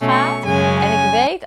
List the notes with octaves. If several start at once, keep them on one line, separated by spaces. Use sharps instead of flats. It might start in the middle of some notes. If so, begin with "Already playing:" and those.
Already playing: B2 A3 C#4
C#6
F#2 C#3 G#3 C#4 G#5
G#5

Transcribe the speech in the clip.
gaat en ik weet